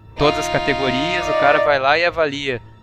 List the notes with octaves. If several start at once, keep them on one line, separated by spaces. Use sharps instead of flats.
G1 D#4 F4
D5 D#5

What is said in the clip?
todas as categorias, o cara vai lá e avalia